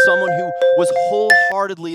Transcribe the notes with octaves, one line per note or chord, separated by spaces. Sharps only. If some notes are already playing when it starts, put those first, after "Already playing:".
Already playing: C5 G6
F5
C5
F5
F5 A6